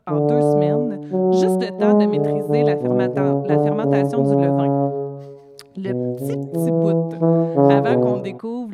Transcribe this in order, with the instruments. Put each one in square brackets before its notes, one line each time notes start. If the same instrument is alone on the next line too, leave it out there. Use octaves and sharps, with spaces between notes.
[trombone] D3
F#3
G#3
D3
D3
B2
C#3
D3
C#3
C#3
B2
C#3
E3
E3
C#3
B2